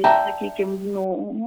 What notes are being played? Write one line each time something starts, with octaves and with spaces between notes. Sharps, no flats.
D5 E5 G5 A5 A#5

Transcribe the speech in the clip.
sakykime, nu,